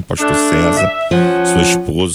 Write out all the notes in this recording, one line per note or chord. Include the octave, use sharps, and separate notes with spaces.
A3 D4
E5
F3 C#4 F#5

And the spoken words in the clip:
Pastor César, sua esposa,